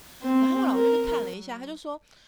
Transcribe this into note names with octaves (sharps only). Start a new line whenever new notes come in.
C4
A#4